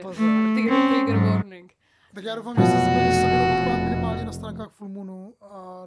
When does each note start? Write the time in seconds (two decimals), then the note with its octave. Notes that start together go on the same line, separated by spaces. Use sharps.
0.17 A3
0.69 C4 C#4
1.07 G#2 F#3
2.57 F1 B2 F3 F#3 F#4